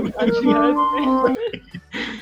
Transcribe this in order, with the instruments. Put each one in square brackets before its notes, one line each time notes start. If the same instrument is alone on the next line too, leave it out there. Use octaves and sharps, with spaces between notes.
[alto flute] A#4
D4
C6
C4